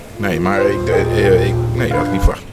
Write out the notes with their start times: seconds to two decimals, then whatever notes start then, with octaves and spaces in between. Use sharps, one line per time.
0.15 F4
0.58 A#1 D#2 C5
0.91 F4 G#4 D#5 G5
1.24 G5
1.91 D4 B4 F5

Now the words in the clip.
Nee, maar ik, eh, ik, nee, dat had ik niet verwacht.